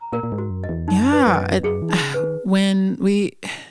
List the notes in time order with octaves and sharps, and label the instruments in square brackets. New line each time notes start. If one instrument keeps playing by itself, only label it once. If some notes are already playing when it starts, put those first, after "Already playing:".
Already playing: [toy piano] A#5
[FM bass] A#2 [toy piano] A#4
[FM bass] A#2
G#2
[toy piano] F#4
[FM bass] F#2
[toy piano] D#5
[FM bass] E2
[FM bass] F#2 [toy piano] D#4
[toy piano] B4
[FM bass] F#2
[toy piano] D#5
[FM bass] F#2 [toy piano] G#4
[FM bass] E3
[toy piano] D#4
[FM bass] C#3
[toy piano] B4
[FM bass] D#3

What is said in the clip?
yeah, it, when we